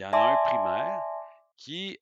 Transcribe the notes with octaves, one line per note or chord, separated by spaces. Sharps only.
D5 E5 G#5 A5 C6 D6